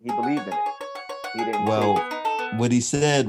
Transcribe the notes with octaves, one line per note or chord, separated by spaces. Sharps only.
G#4
F#5
C#5
G#4
C#5
C#5
F#5
C#5
F#5
G#4
G#4
C#5
G#4
B3
D#4
A4
B3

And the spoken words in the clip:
he believed in it. He didn't. Well, what he said